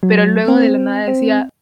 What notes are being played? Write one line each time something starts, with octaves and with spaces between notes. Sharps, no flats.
F#3
C4
C4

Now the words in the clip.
pero luego de la nada decía,